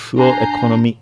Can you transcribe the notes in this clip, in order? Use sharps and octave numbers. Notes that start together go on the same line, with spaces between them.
D4 G#5 A#5 G6 C7